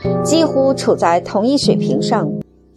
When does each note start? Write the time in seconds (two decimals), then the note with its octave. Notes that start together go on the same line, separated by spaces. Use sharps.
0.04 B2 F3 G4 G#4 D5
1.63 D#3 F3 G#3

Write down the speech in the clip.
几乎处在同一水平上。